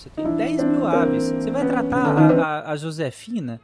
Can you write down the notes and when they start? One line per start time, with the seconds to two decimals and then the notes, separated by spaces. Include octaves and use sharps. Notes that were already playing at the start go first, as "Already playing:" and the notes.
0.17 D#4
0.24 E3 D4 E4
0.58 C4 D4
0.92 A#3 C4
1.61 B3 C#4
1.91 C#3 B3 C#4
2.04 D3
2.17 D#3 D#4
2.29 E3 C4 D4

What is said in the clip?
Você tem 10 mil aves. Você vai tratar a, a, a, Josefina?